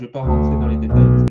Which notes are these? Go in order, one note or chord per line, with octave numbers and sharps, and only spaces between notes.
D2
B1